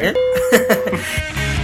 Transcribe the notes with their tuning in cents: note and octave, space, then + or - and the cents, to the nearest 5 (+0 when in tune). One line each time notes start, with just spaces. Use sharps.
B4 +45